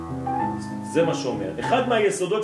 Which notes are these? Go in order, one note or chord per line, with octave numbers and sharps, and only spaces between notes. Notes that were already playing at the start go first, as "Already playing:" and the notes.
Already playing: E2
C3
G5
G#5
G#2 A5
G#2
C#3 G#5
D#2
C3 A5